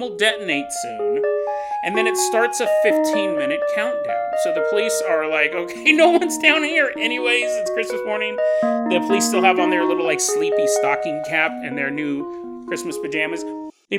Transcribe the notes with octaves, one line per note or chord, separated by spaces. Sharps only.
G#4
D5
F5
F5
G#4
D5
G#5
G#5
F#4
G#5
G#5
D#5
D#4
D5
D5
D5
D5
F5
D#5
A#4
D#5
A#4
D#5
F4
A#3
A#3
D#4
F#4
D5
D#4
F#4
D#5
F#4
B4
B4
D#5
A#3
D#4
A#3
F#4
D#4
F#4
F#5
G#4
D#5
F#5
D#5
F#5
B3
B4
F4
F4
B3
F4
G#4
D#4
D#4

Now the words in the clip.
will detonate soon. And then it starts a 15 minute countdown. So the police are like, okay, no one's down here. Anyways, it's Christmas morning. The police still have on their little like sleepy stocking cap and their new Christmas pajamas. They